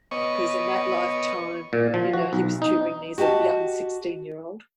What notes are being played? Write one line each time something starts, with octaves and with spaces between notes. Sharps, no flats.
B3 C#5 D#5 C#6
A#2
F3
F#4
B1
D#4
F#4 G4 D#5 G#5 A5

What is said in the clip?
because in that lifetime, you know, he was tutoring me as a young 16 year old.